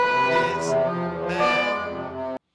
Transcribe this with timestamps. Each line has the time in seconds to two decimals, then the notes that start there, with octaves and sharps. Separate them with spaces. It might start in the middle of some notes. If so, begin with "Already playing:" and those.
Already playing: B4
0.10 C3
0.29 E2
0.47 E2
0.65 C3
0.84 F3
1.02 E2
1.21 F3
1.39 B3 D5
1.57 G#3
1.76 F2
1.93 C3
2.12 C3